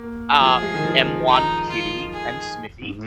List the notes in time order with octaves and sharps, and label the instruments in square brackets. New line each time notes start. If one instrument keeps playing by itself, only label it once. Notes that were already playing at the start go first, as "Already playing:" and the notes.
Already playing: [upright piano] A#3
[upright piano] F3 [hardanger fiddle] G#4
[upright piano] G#3
D#3
F3
F3
[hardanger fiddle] D#4
F4
G#4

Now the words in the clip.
uh, M1, Kitty, and Smithy, Mhm.